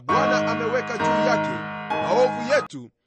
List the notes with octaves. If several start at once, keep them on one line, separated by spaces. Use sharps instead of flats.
G#2 D#3 C#6
G#2 D#3 A#5
G#2 D#3 G#5
D#6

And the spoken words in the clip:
bwana ameweka juu yake maovu yetu